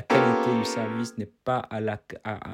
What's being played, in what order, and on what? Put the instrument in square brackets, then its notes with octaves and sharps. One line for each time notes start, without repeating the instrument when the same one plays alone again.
[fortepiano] A#3 B3 C#4 F4 G4 A4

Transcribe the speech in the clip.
qualité du service n'est pas à la